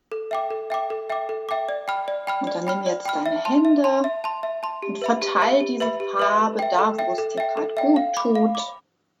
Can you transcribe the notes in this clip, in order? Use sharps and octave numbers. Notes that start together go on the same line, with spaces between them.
A4
E5 G5 D6
A4
E5 G5 D6
A4
E5 G5 D6
A4
E5 G5 D6
D5
G5 B5 F6
D5
G5 B5 F6
D5
G5 B5 F6
D5
G5 B5 F6
E5
A5 C6
E5
A5 C6
E5
A5 C6
E5
A5 C6
G4
B4 E5 B5
G4
B4 E5 B5
G4
B4 E5 B5
G4
B4 E5 B5
A4
E5 G5
A4
E5 G5
A4
E5 G5
A4
E5 G5
F5
B5 D6
F5
B5 D6